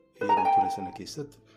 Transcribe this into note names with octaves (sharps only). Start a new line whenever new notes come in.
B4
A#5
G#5
G5